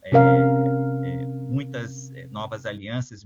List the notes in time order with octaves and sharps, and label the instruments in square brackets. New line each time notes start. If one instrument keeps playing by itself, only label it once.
[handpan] C3 C#4 A#4 F5